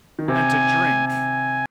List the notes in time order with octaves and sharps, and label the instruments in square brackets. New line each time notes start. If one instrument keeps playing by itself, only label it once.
[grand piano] D#3
[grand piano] C3 [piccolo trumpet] G#5
[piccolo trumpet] G#5